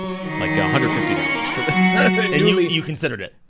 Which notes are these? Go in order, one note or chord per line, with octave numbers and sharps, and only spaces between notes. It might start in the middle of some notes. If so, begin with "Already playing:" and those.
Already playing: F#3
D#3
F4
C#4
A#3
F#4
F#3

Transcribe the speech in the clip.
like 150 dollars for the. and newly, you you considered it.